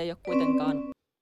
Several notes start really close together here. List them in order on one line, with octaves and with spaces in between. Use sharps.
D5 B4 C4 C#4